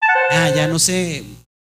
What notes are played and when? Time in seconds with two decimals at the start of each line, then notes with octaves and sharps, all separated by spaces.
0.02 A5
0.09 F#5
0.15 C5